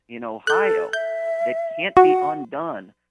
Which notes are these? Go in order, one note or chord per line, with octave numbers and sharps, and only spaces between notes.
A4 F#6 G6
E5 G6
F#4 F#5